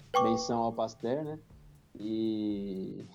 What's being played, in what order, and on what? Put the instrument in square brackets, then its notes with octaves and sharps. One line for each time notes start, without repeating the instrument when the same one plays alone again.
[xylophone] B4 G5 C#6 D6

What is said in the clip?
menção ao Pasteur, né? E